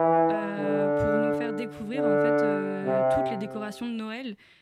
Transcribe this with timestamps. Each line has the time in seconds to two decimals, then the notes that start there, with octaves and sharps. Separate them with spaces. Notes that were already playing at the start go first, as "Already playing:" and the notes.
Already playing: E3
0.58 D3
1.94 D3
2.85 C3